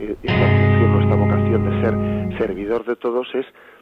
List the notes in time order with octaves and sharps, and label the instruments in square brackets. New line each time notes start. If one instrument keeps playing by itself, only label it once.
[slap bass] G2 C3 [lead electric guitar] F#3 G#3